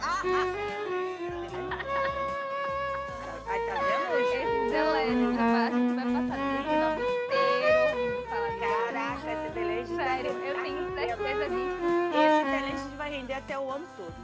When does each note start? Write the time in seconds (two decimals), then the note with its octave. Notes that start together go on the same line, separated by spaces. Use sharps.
0.24 F#4
0.57 G#4
0.89 F#4
1.21 F4
1.52 F#4
1.86 C#5
2.18 C#5
3.46 A#4
3.78 C#5
4.11 B4
4.42 A#4
4.74 D#4
5.06 B3
5.39 A#3
5.72 B3
6.03 B3
6.35 C#4
6.68 D#4
7.00 B4
7.32 C#5
7.64 D#5
7.96 B4
8.28 A#4
8.61 A#4
8.93 C#4
9.24 D#4
9.57 F4
9.90 F4
10.22 F#4
11.17 G#4
11.50 F#4
11.81 F4
12.14 D#4
12.46 C#4